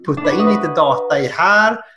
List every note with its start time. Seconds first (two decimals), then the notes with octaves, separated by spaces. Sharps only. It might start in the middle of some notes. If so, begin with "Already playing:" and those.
0.17 D4
0.25 B4
0.32 F#4
0.39 D#5
0.47 B4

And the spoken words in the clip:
putta in lite data i här